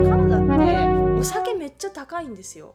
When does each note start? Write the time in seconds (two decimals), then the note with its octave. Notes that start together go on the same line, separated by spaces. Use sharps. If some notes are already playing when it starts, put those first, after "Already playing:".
Already playing: G#1 F#2 D#3 F#3 F#4
0.48 C#4
0.55 D#4
0.63 F4
0.72 F#4